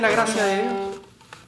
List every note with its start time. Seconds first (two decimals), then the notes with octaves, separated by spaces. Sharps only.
0.06 B3
0.15 D3
0.24 A3
0.33 G3